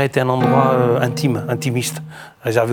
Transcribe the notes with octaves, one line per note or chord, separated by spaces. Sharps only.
C3 D#3 A#3 B3 D#4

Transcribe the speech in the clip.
a été un endroit euh, intime, intimiste, réservé